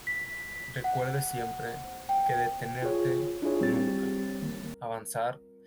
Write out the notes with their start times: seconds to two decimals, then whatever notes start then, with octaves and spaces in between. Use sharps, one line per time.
0.07 B6
0.84 F#5
2.09 G5
2.82 F4 G#4 C#5
3.42 D4 E4 F4 G#4 C#5
3.61 G3 C4 G4 C#5 A6
4.42 D#3 A#3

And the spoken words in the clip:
recuerde siempre que detenerte nunca, avanzar